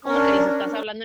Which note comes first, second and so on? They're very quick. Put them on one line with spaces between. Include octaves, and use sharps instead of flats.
C#4 A#4 D4